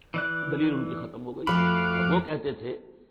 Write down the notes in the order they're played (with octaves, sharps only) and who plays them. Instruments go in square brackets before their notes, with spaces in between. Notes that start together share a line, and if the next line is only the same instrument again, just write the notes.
[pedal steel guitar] E3 D5 F#6
[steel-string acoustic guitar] F2 F3 A3 [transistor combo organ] F#4 F5 D6 [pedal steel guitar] B5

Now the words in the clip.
دلیل ان کی ختم ہو گئی۔ اب وہ کہتے تھے